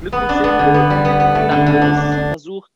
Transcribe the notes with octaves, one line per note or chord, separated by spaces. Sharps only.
B3
D4
B3
D3
B3
G3
B3
B3
A3
D3
D3
D4
D4
D4